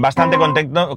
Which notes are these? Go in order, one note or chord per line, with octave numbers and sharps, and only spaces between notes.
C4 B5
C6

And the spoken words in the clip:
bastante contento,